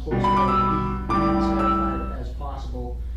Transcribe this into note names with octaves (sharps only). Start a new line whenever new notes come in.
B2 G3
B5
D6
E6
A2 G3 D6
E6